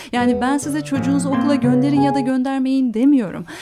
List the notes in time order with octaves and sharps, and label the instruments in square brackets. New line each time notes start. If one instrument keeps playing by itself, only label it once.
[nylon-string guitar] A3 B3
D3
[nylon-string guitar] A2 [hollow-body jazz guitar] F3 C#4
[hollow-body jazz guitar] A#3 C4 C6
[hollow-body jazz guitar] C#3 [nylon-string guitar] B3
[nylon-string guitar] G#4 G#5